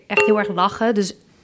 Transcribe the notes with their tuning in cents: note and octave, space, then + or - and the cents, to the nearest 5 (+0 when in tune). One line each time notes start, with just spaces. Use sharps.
G#4 +0 C5 +0 A5 +0